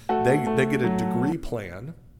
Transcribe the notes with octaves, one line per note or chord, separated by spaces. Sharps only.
A3 F#4 A4
A3
F#3